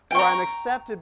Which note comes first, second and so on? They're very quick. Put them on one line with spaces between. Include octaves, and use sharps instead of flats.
G5 C#6 A#5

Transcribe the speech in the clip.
where I'm accepted,